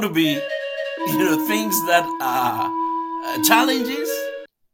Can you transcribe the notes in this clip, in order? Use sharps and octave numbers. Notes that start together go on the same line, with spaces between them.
D#5
C#5
D#5
C#5
D#5
C#5
E4
D#4
E4
D#4
A#4
B4
A#4
C#5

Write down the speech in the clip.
to be you know things that are uh, challenges